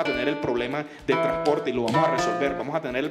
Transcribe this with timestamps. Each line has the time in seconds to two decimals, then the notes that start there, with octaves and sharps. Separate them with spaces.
0.05 D4
1.12 E3
1.94 E3
2.18 F3